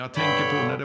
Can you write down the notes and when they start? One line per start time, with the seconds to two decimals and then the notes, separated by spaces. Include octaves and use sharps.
0.16 G2 D3 C#5 G5 B5